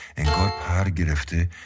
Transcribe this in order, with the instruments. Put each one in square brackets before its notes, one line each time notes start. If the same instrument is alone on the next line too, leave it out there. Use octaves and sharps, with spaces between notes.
[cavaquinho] F#4 A4 F5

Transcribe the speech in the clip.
انگار پر گرفته